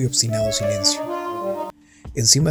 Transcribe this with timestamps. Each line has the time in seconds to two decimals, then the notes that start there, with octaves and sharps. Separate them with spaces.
0.31 E5
0.45 C#5
0.61 D5
0.79 D4
0.94 D#4
1.07 F4
1.27 A2
1.39 G3
1.53 D#4